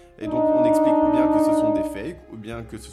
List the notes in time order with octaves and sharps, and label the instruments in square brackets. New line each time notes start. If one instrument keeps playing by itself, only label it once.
[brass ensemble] D4 D#4